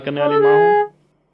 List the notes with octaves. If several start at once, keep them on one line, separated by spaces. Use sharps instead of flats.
D4
A4
G#4